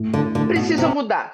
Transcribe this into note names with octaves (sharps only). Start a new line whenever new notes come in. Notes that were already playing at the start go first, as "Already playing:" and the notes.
Already playing: A2
D3
A2 D3
B2
C3 C4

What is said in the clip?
precisam mudar.